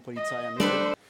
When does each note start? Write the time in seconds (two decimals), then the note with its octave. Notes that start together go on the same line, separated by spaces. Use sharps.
0.16 D#5
0.60 G3 D4 A4 B4 C5